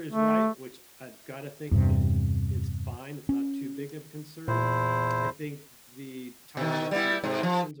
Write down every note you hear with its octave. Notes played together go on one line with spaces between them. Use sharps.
A3
E2 G2 C3
C#4
E2 A#2 E4 C5
B2 D#3
G3 B3 E4
G#2 C3
F3